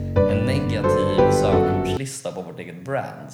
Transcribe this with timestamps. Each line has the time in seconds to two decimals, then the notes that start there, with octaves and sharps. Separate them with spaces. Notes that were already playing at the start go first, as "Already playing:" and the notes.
Already playing: F#1
0.16 G2 B4 D5
0.50 D3
0.84 F#3 A4 C5
1.18 G1 G4 B4
1.52 F#2 F#4 A4